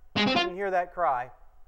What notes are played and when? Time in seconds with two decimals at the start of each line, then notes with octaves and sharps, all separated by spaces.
0.17 G#3
0.27 C4
0.36 F4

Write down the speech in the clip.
didn't hear that cry